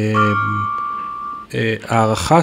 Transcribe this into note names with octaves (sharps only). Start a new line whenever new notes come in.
C#6 D6 F6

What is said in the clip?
הערכה